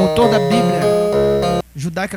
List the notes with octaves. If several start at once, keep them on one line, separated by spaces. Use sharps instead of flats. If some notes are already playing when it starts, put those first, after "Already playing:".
Already playing: D#3
C#3
F3
G#3
C#2
F3